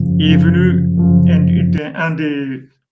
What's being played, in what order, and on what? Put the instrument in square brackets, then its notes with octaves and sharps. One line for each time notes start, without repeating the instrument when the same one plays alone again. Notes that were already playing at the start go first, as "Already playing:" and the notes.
Already playing: [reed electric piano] F#2 C#3 F3
F#2 C#3 F3
F#2 C#3 F3